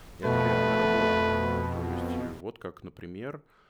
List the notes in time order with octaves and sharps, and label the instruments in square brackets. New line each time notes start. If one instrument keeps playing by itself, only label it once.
[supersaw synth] F2 B2 [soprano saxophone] A3 [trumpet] B4